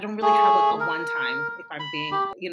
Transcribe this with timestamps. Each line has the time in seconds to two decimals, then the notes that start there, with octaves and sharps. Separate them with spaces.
0.22 A3 G#4
0.80 A#4
1.79 B5
2.12 G4